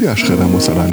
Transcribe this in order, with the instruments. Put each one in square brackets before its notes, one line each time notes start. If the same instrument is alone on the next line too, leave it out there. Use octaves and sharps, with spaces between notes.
[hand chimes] A#3
[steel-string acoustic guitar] D#3 [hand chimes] C4
[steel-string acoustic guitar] D#3
[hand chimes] D#4
[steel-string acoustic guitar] G4